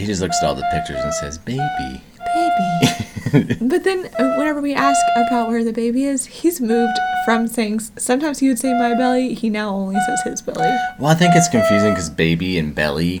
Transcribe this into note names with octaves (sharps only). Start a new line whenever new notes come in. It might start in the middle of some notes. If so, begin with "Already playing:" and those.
F5
F5
E5
F#5
F5
E5
F5
F#5
F5
F#5
F#5
F5
E5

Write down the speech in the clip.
He just looks at all the pictures and says, "Baby." Baby. But then, uh, whenever we ask about where the baby is, he's moved from saying sometimes he would say my belly. He now only says his belly. Well, I think it's confusing because baby and belly